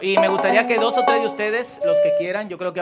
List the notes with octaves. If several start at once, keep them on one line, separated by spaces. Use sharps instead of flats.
E4
D4
C#4
B3 F#5
C#4
F#5
C#4
D5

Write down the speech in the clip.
Y me gustaría que dos o tres de ustedes, los que quieran, yo creo que